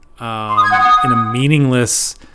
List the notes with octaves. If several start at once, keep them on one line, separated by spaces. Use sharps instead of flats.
C6
D#6
G#6
F#5
D#6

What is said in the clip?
um, in a meaningless,